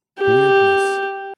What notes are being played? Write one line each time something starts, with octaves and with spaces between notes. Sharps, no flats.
G4